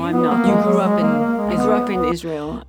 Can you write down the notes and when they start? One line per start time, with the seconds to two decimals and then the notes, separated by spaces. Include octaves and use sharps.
0.13 B3
0.30 A#3
0.47 G#3
0.66 F#3
0.83 G#3
1.02 A#3
1.19 A#3
1.38 G#3
1.55 B3
1.92 B3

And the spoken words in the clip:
I'm not. You grew up in. I grew up in Israel.